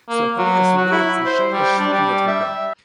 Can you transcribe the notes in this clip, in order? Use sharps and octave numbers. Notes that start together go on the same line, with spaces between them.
A#3
F#3
F#4
E4
C5
G3
D4
G3
E5